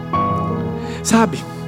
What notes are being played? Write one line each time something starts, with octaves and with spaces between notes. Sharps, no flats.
G1 C#6
A#3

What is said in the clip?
Sabe,